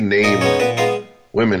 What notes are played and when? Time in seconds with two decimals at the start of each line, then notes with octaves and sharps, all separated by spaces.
0.23 A#2 D#4 D#5
0.41 G#3 B3 C#4 D#4 C#5
0.60 A#2 B3 B4
0.77 G#3 B3 D#4 F4 F5